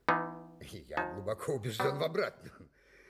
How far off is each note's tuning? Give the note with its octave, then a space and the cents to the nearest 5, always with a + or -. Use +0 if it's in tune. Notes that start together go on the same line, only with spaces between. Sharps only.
E3 +20 B3 +0 D#4 -10
F3 +35 D#4 +0 A5 -45
G3 -30 B3 +30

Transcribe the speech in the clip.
Я глубоко убежден в обратном.